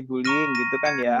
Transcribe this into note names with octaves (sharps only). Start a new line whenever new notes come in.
A#5 C#6 F6 A#6 D#7
A#6 D#7
G#6 C#7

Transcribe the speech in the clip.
bullying gitu kan ya